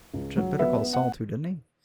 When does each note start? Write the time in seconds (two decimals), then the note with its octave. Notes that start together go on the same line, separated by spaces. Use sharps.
0.14 C#2
0.37 F#3
0.59 B3 E5
0.82 B3
0.93 F#5